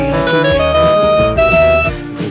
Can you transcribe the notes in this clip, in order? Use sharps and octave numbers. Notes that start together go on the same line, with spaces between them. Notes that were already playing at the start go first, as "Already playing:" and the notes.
Already playing: C#4
E3
B4
E3
C#5
C#4 D#5
E3 D#5
G#3
A2
B2 E5
B2